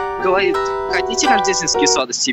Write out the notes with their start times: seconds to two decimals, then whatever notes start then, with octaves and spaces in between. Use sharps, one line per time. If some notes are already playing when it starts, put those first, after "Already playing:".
Already playing: G4 D5 F#5 A#5
0.20 G4
0.37 G4
0.54 B4 E5 A#5
0.89 F#4
1.24 B4 D5 G5 B5
1.74 F#4 A#4